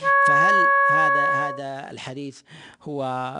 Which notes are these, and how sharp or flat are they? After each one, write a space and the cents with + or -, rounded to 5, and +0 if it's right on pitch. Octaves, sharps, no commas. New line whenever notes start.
C#5 +5